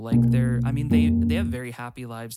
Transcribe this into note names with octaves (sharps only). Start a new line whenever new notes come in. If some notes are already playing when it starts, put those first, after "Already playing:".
B1 B2 A#3
D#1 F2 A#3